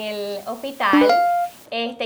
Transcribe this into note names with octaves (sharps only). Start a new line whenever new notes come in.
D4
B4
F5